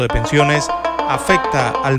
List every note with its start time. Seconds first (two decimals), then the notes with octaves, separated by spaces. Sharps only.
0.10 D4
0.24 D#4
0.39 F4
0.55 E4
0.69 F4
0.85 E4
0.99 D4
1.14 C#4
1.29 C4
1.44 A3
1.59 C#4
1.75 C4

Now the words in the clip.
de pensiones afecta al